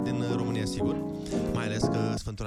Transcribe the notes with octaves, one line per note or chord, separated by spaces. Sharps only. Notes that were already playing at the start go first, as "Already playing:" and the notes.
Already playing: G2 D3 F#3 A#3 D4
C#3 F#3 B3
F#2 D#3 G#3
G#2 F3 A#3 D#4 G4
A2 E3 G#3 C#4 F4